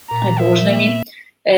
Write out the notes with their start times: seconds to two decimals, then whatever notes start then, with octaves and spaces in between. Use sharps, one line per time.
0.10 A#2 A#5
0.39 A#4 E5
0.67 A#3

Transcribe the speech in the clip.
położnymi